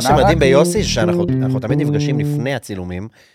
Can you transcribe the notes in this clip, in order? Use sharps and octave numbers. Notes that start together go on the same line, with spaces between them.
C2
F3
D#1
F3
C3
D3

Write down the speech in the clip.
שמדהים ביוסי, שאנחנו אנחנו תמיד נפגשים לפני הצילומים,